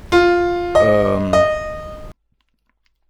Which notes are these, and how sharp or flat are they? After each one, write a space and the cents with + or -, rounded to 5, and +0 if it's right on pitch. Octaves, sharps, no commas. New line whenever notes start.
F4 +5
D#5 +0
D#5 -15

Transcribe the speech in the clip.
Um,